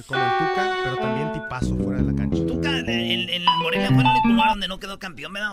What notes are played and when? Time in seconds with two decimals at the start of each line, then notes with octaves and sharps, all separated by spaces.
0.13 F#4 G4 F#6
0.55 F#5
1.00 A3
1.62 B1
1.80 G2
1.99 C#2
2.32 E2
2.53 E2
2.87 A#2
3.47 B5
3.61 B4
3.75 G3
3.89 C3
4.05 A5
4.24 A#3
4.39 A5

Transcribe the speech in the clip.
eh, como el Tuca, pero también tipazo fuera de la cancha. Tuca, en, en Morelia fue el único lugar donde no quedó campeón, ¿verdad?